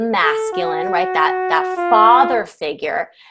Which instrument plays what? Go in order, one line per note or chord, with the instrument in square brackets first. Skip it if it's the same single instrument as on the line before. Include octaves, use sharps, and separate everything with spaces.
[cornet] A4
F#4
F4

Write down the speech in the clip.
masculine right? That that father figure